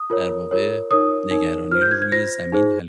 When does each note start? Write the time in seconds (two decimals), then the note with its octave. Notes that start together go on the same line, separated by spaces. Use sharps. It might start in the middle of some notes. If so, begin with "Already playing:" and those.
Already playing: D#6
0.10 F4 A#4 C#5
0.51 F4 A#4 C#5
0.91 D#4 A#4 C#5 D#6
1.31 D#4 A#4 C#5
1.72 F4 C5 F6
1.82 G6
1.91 G#6
2.02 G#6
2.12 F4 C5 A#6
2.52 D#4 G#4 C5